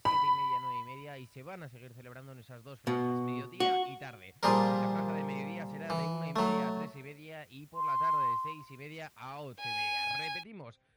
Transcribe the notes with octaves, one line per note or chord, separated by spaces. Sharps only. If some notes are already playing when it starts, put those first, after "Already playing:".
B5
B2
F#4
A#2 F3 G3 G#4 A#4
E3
F#3 A3
C6
G#5